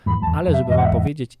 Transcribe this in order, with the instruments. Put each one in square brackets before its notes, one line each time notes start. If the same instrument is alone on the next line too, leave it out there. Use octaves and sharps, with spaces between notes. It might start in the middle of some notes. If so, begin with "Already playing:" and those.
[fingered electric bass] E2 G#2 [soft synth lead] B5
[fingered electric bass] F#2 [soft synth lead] A5
[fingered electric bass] E2
F#2
[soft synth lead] E5
[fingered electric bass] E2 G#2 [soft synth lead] D#5
[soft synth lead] F#5
E5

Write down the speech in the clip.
Ale żeby wam powiedzieć,